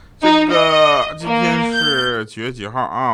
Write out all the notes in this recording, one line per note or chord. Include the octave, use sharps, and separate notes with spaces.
D#4
D#5
A#3
G6